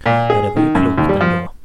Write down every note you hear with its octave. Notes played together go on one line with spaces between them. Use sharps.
A#2
G#4
D#3
F#2
D#2
G3
F3